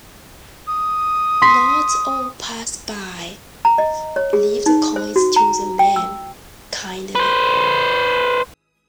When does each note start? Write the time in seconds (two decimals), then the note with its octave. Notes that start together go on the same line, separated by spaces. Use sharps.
0.67 D#6
1.42 C6 B6
3.65 A#5
3.78 D#5
4.16 C#5
4.33 G#4
4.66 D#4
4.96 C5
5.16 F#4
5.36 A#5
5.79 G5
5.96 E6
7.15 B4 C5